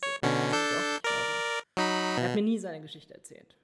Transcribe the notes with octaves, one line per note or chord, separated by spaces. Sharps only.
C#5
B2 D3 C#4
D4 A4 G6
A#4 D5
F#3 D#4 B5
B2